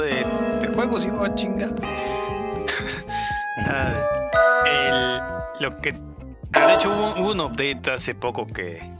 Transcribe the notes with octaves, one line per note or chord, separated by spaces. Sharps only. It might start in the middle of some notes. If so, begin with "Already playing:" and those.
G#3 A#3 B3 E5
G4 G#4 C5 D#5
G#5
D5
B3 E5 D#6 F#6
D3 E4 E5